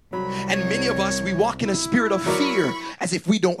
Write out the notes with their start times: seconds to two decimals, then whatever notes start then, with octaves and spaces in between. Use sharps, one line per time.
0.13 C2 F#3 B5
0.49 C#5
1.62 E4
2.26 F#3 A#4 D5 B5 C#6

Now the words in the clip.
And many of us, we walk in a spirit of fear as if we don't